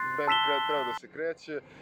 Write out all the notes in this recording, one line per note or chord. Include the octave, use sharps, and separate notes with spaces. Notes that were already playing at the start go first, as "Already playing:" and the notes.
Already playing: C6 F#6 A6 C7
A5 E6 B6 E7 G7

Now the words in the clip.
bend kre, treba da se kreće,